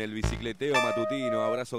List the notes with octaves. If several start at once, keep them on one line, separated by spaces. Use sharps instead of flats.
A1
D#5 A5 D6
D#5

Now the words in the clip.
el bicicleteo matutino, abrazo